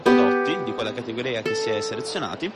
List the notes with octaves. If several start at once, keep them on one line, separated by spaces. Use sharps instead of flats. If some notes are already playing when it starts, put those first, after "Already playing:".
B3 G4
A4